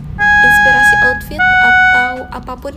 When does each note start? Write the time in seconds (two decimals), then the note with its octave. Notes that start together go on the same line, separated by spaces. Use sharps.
0.20 G#5
1.39 F#5